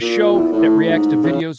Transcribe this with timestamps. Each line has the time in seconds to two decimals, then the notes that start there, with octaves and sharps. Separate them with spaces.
0.01 A#2
0.32 E2
0.52 A2
0.88 G#2
1.23 C#3